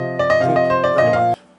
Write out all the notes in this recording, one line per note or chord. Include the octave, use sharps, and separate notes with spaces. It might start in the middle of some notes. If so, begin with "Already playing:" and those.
Already playing: C3 F3 D#5
D5
D#5
C3 F3 F5
D#5
C5
D5
A#2 F3 D#5
F5